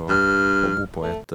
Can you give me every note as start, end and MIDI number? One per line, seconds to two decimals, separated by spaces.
0.09 0.77 43
0.09 0.80 89
1.02 1.18 57